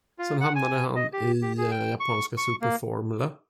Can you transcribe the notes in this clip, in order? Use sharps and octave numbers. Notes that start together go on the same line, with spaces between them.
F4
F#5
G#5
D#5
G4
G4
G#4
G5
C#6
C#6
A#3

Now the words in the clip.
Sen hamnade han i japanska Superformula